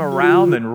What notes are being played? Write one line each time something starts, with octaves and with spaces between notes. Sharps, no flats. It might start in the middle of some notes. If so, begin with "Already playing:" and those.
Already playing: F#3
F#4
D3 F4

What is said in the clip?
around and